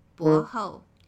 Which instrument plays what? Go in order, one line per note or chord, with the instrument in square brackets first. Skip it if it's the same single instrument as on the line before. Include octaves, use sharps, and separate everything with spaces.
[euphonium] D#3